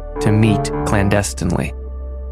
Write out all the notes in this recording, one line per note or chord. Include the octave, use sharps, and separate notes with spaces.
D2 D3
C#3 A3
D2 D3
F3